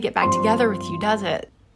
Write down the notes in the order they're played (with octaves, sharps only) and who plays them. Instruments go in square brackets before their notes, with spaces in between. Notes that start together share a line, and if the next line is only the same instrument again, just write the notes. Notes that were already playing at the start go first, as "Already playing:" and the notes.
[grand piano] G2 F3 C4 C6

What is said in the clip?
get back together with you, does it?